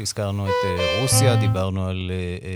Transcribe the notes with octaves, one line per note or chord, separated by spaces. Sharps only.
B4
C5 D5
A2 C4